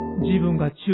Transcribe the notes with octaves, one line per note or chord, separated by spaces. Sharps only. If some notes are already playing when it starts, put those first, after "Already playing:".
Already playing: D#2 A5
D#2